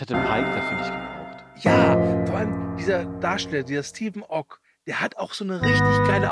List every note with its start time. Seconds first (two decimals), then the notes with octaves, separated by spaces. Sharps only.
0.14 B1 C3 F5
1.66 A1 F#2 F3 F4 D#5 B6
5.61 G#1 B3 A#6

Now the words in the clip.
hätte Pike dafür nicht gebraucht. Ja, vor allem dieser Darsteller, dieser Stephen Ock, der hat auch so eine richtig geile